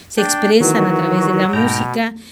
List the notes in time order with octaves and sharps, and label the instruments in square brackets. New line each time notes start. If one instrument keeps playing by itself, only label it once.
[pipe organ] D4 G5
[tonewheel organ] D#3 E3 F#4 [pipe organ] F#3
[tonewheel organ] G#2 G5 A#5 [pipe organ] B2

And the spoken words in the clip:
se expresan a través de la música,